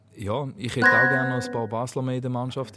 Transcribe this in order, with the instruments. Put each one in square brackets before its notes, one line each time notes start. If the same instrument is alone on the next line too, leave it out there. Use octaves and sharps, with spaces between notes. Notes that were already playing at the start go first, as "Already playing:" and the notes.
[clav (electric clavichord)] B3 C5 [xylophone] F#6 G#6 A#6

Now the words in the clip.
ja, ich hätte auch gerne noch ein paar Basler mehr in der Mannschaft.